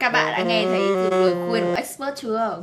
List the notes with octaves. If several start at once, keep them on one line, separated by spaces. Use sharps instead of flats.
D#3
F#3
F3
F#3
G3
F#3
F#3
F3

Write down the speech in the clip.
các bạn đã nghe thấy từ lời khuyên của expert chưa?